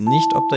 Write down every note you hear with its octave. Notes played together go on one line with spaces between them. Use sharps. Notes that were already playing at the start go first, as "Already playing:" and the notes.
E4 A5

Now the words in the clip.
nicht, ob da